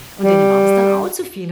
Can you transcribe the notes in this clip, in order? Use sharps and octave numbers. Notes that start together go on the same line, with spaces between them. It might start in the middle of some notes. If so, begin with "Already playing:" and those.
G3